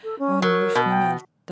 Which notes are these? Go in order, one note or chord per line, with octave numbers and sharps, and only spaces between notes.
A4
C#4
F#3 A#4
B2
G5